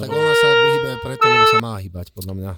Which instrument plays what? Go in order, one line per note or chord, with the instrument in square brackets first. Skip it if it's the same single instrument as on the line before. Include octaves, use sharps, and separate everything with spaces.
[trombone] A#4
[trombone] A4 [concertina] E6